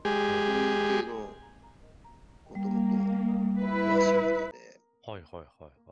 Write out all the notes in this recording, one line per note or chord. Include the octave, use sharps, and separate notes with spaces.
G#3 G4 G#4
G3 A#3
E4 B4